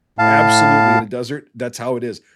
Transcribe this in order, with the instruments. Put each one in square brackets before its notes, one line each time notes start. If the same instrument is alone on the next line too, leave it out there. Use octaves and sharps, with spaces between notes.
[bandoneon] A2 F5 A5